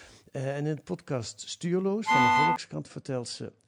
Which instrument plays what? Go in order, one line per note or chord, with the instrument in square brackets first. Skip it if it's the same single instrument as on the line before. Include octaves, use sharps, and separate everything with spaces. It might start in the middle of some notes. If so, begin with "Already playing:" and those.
[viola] B3 C6 [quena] A5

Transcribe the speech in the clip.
Eh, en in het podcast Stuurloos van de Volkskrant vertelt ze